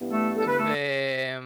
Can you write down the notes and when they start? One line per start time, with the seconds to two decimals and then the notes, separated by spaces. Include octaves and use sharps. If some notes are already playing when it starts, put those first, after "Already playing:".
Already playing: G2 E3 B3
0.10 A3 A4
0.36 A4
0.47 B4
0.58 A3 A4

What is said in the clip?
ו...